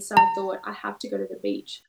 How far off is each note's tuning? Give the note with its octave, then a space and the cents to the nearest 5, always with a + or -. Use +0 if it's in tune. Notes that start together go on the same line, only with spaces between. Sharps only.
A#5 -40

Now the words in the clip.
So i thought i have to go to the beach.